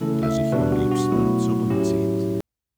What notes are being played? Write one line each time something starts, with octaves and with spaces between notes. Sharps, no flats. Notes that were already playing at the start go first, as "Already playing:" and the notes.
Already playing: C#3 E3 A3 C#4 E4 A4
E5
B2 G3 D4 B4
F#4
F#4
B2 F#3 A3 E4
A2 F#3 C#4 E4 G4